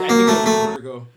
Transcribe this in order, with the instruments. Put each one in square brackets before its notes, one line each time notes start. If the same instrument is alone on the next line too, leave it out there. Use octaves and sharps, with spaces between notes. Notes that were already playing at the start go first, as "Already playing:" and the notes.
Already playing: [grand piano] F#3
[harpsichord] A#3
A3
A3